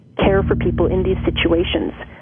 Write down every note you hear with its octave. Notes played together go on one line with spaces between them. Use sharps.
A#1 D#2 D4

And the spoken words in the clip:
care for people in these situations.